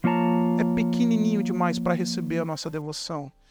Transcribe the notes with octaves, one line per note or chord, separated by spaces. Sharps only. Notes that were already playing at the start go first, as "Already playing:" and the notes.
F3 A#3 F4 C#5 A5 A#5